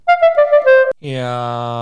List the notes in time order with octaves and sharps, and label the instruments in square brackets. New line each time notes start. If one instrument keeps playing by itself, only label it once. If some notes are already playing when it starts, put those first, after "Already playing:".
[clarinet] F5
E5
D5
D5
C5